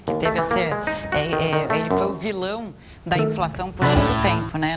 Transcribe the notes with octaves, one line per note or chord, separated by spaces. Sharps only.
D#2
A3
E3
A#3
G#3
D#4
F#4
D#3
D#3
A3
F#2
D#3 A3
C3 D4 F#4 A4 B5
D2 A2 C#4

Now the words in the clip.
Que teve a ser. É, é, ele foi o vilão da inflação por muito tempo, né?